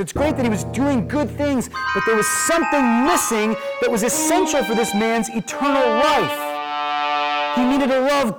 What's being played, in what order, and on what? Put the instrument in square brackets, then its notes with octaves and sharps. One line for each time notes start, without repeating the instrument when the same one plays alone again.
[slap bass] E2 A#2
[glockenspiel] C6 D#6 G6 C7
B5 C6 F6 A#6 C#7 D#7
D#6 A#6 C7 D#7
D#6 A#6
G#5 A5 D#7 E7
A5 C6 D6 D#6 F#6 B6
[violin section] C#5
D#4
G5
[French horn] D4
D3